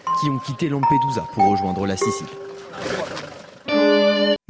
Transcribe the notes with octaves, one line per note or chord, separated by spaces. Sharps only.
C6
A#5
G5
G4
G#3 D4 D5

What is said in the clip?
qui ont quitté Lampedusa pour rejoindre la Sicile.